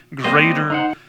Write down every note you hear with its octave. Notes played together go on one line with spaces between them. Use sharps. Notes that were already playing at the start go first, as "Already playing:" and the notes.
G3 A#3 C4 C5 D#5
D#4 C5 F#5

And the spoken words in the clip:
greater